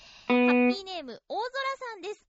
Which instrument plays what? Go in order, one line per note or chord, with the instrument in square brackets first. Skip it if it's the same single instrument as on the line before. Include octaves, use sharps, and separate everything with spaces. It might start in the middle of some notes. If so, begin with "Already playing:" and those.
[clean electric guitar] B3